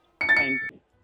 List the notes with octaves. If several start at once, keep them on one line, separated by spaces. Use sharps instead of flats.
C#7
A6
C#7